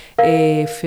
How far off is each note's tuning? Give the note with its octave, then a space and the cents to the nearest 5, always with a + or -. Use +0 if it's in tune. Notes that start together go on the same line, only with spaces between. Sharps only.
A#4 +15 F5 +0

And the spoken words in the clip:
إيه في